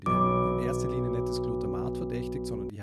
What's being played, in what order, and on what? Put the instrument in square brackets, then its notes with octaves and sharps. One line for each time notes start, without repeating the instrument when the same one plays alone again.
[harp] B1 [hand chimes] D6